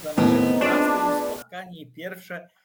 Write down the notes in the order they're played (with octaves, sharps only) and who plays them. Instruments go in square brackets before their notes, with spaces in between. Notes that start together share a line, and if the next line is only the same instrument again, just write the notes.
[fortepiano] D#2 A2 [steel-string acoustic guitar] A3 B3 A#4 [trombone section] C4 D#4
[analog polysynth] D4 [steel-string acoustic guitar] F4 G#4 B4 [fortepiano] C#5